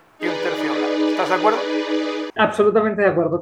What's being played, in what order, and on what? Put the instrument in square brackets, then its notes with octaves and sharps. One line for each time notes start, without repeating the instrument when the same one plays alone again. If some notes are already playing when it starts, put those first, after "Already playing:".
[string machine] D#4 G#4 B4 D5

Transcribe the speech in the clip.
y un tercio hablar. ¿Estás de acuerdo? Absolutamente de acuerdo.